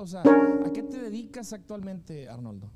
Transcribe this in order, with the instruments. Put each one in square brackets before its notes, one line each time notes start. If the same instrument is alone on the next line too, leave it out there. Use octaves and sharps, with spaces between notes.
[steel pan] C#4 D4 A#4 C#5